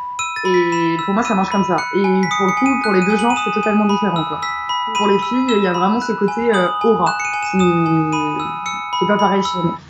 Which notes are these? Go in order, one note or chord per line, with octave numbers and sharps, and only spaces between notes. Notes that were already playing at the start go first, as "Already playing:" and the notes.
Already playing: B5
E6 D#7
A6
B5
B6
B5 E7
E6
E6 D#7
B5
F#6 C#7
G#5
B6
D#6 C#7
C#7
G#5
D#7
F#6
D#7
G#5
F#7
D#7
D#6 E7
G#5 D#7
B5
E6
E6 B6
B5
B5 D#7
E6
E6 E7
B5
F#6
G#5
D#6 F#7
G#5
F#6 E7
C#7
D#7
G#5
E7
D#6 E7
G#5
B5 D#7
E6
E6 C#7
B5
B5
E6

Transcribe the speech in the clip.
Et pour moi, ça marche comme ça. Et pour le coup, pour les deux genres, c'est totalement différent, quoi. Pour les filles, il y a vraiment ce côté euh, aura qui, qui est pas pareil chez les mecs.